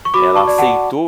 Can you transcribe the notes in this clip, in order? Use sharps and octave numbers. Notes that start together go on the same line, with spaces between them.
C#6
F#4 B5 D6
A5 C#6
D5
F#5 A5